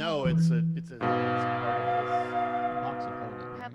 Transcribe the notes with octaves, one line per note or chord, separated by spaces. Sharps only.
E3
G#2 B2 F5